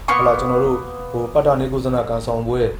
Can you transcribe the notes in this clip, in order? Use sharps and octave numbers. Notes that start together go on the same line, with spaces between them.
A#3 B3 C6 C#6